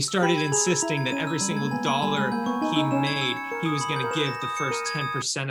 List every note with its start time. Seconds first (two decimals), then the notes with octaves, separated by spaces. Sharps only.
0.08 E6
0.22 G4 B5
0.38 G#6
0.52 G#4 A#5
0.67 E6
0.82 E4 A#5
0.97 G#6
1.12 C#4 D#7
1.27 E6
1.41 G3 B5
1.51 G#3
1.57 A#3 G#6
1.71 B3 G#5
1.86 A#3 B5
2.02 G3 G#5
2.17 G#3 E6
2.32 A#3 G6
2.46 B3 C#6
2.61 D#4 G#5
2.76 D#4 E6
2.91 C#4 E7
3.07 G#6
3.21 E6
3.37 C#7
3.52 A#4 C#7
3.66 D#6
3.81 B5
3.91 A#4
3.96 G6
4.04 A#4
4.11 B4 E7
4.26 A#6
4.42 D#6
4.57 C#7
4.71 A#4 D#7
4.86 G#6
5.01 D#6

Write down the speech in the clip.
started insisting that every single dollar he made, he was going to give the first 10%